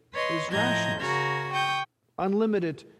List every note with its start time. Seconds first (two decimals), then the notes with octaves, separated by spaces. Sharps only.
0.13 B4 C#5 D#5 C6
0.51 A2 F3 D#5 A#5 G6 G#6
1.00 C#3 F#4 A#4 A#5 G#6
1.51 G5 C#6 D#6 G6